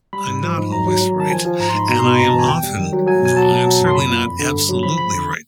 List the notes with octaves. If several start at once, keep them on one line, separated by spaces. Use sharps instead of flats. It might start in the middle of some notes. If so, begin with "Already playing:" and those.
G3 B5
G#2
F3
G#2
F#3 A#5
F#3
F#3
D#3 A5
F3 G#5
F3
G#2 A#5
C6
G#2 B5
B2 A#5
C6
B2 B5
G2 A#5
A5
E3
G#5
E2 G5
G3
D#3
F#3
F#3 G#5
B2 G#5
F#3 A5
B2
F#3
F#2
C6
A#2 B5
A#2
F2
D3
G2
F#3
F3 B5
C#3 B5
D3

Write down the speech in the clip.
I'm not always right. And I am often wrong. I'm certainly not absolutely right.